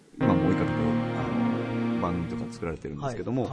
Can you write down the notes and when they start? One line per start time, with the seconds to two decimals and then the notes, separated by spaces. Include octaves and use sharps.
0.21 A#2 D#3 A#3 C4